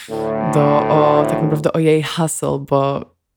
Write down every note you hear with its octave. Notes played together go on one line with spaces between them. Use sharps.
D2 A2